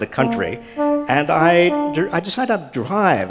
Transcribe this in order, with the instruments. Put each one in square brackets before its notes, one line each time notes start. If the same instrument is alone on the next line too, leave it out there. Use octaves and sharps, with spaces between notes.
[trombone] A#3
D4
E4
D4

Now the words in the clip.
the country. And I, I decided to drive.